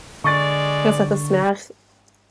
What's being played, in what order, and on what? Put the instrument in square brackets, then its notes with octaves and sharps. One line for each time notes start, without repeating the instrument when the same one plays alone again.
[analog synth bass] D3 [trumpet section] G#3 D5 [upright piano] C#6 A6